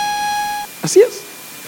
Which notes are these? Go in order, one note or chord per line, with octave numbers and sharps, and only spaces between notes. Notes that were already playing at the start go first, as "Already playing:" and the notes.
Already playing: G#5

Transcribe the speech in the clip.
Así es.